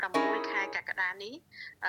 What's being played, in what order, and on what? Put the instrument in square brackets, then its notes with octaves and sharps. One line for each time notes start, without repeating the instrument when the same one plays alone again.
[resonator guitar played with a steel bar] C#4 D#4 E4 G#4 A#4 C#5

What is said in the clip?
6ខែកក្កដានេះ